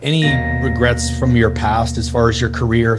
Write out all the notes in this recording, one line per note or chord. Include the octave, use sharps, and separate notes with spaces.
D#2 B2 A#3 A#6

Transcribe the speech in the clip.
Any regrets from your past as far as your career,